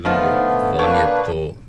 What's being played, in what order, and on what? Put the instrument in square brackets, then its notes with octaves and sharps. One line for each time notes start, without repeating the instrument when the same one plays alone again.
[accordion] D3 A3 B3 [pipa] D#3 F3 F4
[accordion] A#3 D4 B4 [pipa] C#5 G5 C#6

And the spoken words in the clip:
drugdje, van je to